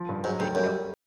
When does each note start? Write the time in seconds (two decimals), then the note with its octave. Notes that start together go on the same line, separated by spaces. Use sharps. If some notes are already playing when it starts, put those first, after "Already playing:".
Already playing: F3
0.09 G2
0.24 G#2 F#3
0.40 D2 G2
0.55 F#2 G3